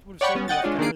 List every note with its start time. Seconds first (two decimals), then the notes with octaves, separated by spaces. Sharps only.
0.21 C#5 D5 F#5 G5 B5 C#6
0.35 G3 B3 C#4
0.48 D#5 F#5 G5 A6
0.63 G#3 D4 F4 C#5
0.79 D#3 A#3 D4 G#4 C7 D7